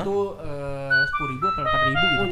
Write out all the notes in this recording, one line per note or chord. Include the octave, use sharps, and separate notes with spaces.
F#6
D6
E6
D#5
F5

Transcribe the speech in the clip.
itu sepuluh ribu apa delapan ribu gitu.